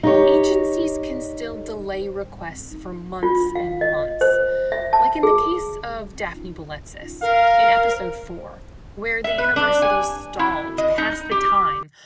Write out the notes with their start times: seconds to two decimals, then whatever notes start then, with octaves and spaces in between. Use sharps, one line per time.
0.03 D#4 G4 C#5
3.23 F4
3.55 F5
3.81 D#5
4.21 C5
4.72 E5
4.93 A5
5.23 G#4
7.22 A#4 F5
9.24 E5
9.38 B4
9.56 D4
9.82 G#5
10.39 E4
10.78 D#5
10.98 D#4
11.31 G4